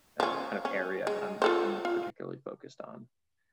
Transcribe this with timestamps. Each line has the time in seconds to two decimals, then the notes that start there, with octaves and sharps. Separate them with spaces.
0.20 F3 C#4
0.65 C#4
1.07 G#3
1.42 F4 A4 C5
1.85 F4